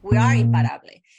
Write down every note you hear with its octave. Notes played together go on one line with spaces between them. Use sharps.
A#2